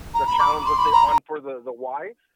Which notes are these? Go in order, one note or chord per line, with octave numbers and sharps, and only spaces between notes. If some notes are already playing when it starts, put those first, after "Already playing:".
A#5
B5
D6
C6
B5
A#5